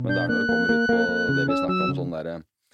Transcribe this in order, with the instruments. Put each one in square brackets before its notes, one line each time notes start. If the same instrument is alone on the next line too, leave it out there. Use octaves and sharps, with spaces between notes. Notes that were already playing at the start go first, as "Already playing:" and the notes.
Already playing: [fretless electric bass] B2
[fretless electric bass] D4 [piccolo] G6
[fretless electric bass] A#3 [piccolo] F#6
[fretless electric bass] A#3
A#3
A#3
A#3
C#3
[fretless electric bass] C#4 [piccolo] E6
[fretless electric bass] F#3 [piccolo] E6
[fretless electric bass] C#3